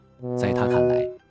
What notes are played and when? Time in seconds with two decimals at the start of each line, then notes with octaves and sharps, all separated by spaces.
0.22 B2
0.67 F#4 D#5